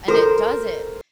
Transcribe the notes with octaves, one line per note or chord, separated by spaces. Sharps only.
F#4 A4 A#4 C5